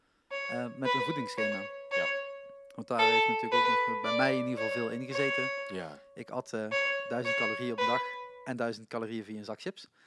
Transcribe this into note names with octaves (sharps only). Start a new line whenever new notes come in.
C#5
B4
C#5
C#5
A4
B4
D5
C#5
C#5
C#5
C#5
B4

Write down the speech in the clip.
eh, met een voedingsschema. Ja. Want daar heeft natuurlijk ook nog eh, bij mij in ieder geval veel in gezeten. Ja. Ik at eh 1000 calorieën op een dag en 1000 calorieën via een zak chips.